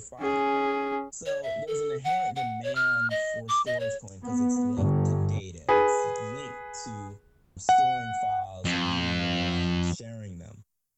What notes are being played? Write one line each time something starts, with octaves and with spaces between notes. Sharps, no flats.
C#4 G#4
C#5
E5
A4
F#5
F#5
C#5
F6
D#5
D6
D#5
C#5
B3
G1 G2
G#4 B4
F#5
F2